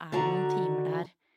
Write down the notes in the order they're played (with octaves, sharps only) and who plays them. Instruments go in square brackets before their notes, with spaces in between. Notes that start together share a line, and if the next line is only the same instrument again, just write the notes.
[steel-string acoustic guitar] D3 D4 D#4 F#4 D5 A#5